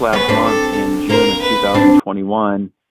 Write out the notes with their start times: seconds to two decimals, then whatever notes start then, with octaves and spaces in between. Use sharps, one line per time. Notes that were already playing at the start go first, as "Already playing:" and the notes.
0.13 B3 C#4 B4
0.29 C4 D4
0.46 A4
1.09 A#3 C4 A#4
1.42 B4
1.74 C4 D4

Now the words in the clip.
last month, in June of 2021,